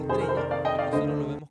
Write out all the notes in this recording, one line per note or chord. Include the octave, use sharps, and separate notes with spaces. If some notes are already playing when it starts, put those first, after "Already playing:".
Already playing: F2 C3 D#3
G#4 C5
A#4
C5
A#4 D5
D5 F5
D#5 G5
D5 F5
D2 D3 C5 D#5